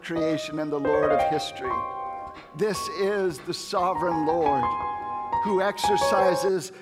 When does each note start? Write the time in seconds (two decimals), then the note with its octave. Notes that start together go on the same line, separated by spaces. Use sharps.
0.16 D#5
0.85 C5
0.93 C#5
1.03 D#5
1.10 F5
1.19 G5
1.64 C#6
1.71 C6
2.75 C#6
3.77 C6
3.95 A#5
4.11 G#5
4.29 G5
4.46 G#5
4.63 C6
4.81 C6
5.33 A#5
5.84 G#5
6.01 C#5
6.18 C5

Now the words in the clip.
creation and the Lord of history. This is the sovereign Lord who exercises